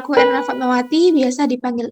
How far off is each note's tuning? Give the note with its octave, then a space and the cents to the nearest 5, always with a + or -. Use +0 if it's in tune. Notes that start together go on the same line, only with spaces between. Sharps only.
B4 -20